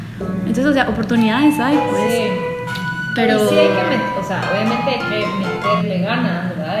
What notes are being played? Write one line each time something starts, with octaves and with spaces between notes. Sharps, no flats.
C#2 F#3
A5
B4 C5 G#5 B5
B5 F#6
A#4 F#5
B4 C5
B5
C5 D#5 G5 A#5
D5 G#5 B5 D#6
F4
C5 A#5
F4 A4 B4 F#5
F5 C#6 D#6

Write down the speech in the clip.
Entonces, o sea, oportunidades hay, pues. Sí. Pero... Y sí hay que o sea, obviamente hay que meterle ganas, ¿verdad?